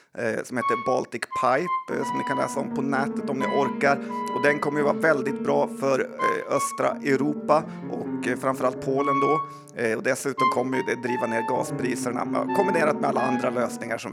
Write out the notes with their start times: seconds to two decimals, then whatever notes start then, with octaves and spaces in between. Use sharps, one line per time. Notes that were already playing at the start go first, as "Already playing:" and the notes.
0.61 C#6
1.32 C6
1.66 C6
1.90 A#3
2.02 B3 B5
2.36 B3
2.54 A#3
2.71 A#3
2.95 A3
3.11 A3
3.18 G#3
3.41 G#3 B5
3.64 A#3
3.88 G3
4.10 B5
4.28 G3
4.46 G#3
4.76 G#3
4.80 A3
5.04 A3
5.27 A#3
6.19 C6
6.55 C#6
6.90 A#3
7.13 A3
7.36 G3
7.60 F3
7.82 C#3
8.06 C3
8.29 C3
8.52 C#3
8.76 D3
8.99 C#6
10.38 C#3 C6
10.73 A#5
11.08 A5
11.55 D#3
11.64 D3
11.70 C#3
11.78 C3
12.01 B2
12.24 C3
12.48 F#3 A5
12.61 G#3
12.71 A3
12.94 A#3
13.18 B3 G#5
13.33 B3
13.41 A#3
13.64 B3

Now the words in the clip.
eh, som heter Baltic Pipe eh, som ni kan läsa om på nätet om ni orkar. Och den kommer ju vara väldigt bra för eh, östra Europa och eh, framförallt Polen då. Eh, och dessutom kommer ju det driva ner gaspriserna kombinerat med alla andra lösningar som